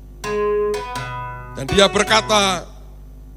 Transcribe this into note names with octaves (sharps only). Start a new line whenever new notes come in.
G#3
B3
B2
F#4
B2